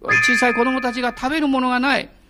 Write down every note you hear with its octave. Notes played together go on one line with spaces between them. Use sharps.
D#6 G#6 A6 C7 D7 D#7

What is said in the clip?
小さい子供たちが食べるものがない、